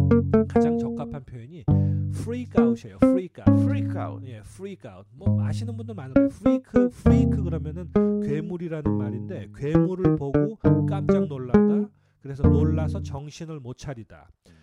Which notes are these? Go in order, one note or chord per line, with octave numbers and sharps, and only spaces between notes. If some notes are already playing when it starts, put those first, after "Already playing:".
Already playing: F#2 C#3
A#3
A3
A#3
G2 D3
A#3
C4
G#2 C#4
G#2
C#4
C4
B3
E2 C3 A#3
G#3
G#2
E3
D#3
D3
G2 D3 D#3
G3
G#3
F2 D3 A#3